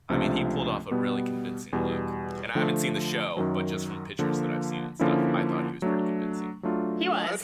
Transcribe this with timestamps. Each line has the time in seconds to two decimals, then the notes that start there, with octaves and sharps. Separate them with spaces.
0.09 C#2 C3 F3 A3 D4
0.91 B2 G3 B3
1.73 E2 B2 G3
2.55 D3 F3 A3
3.37 F#2 D#3 F#3
4.19 D3 F3 A#3
5.00 D3 F3 A#3 C#4 E4
5.82 F#3 A3 D4
6.63 F#3 A3 D4 F4